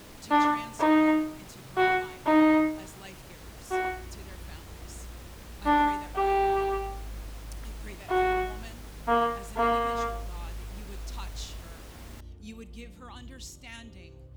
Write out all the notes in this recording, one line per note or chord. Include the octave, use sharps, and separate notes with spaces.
D4
D#4
F#4
D#4
F#4
D4
G4
F#4
A#3
A#3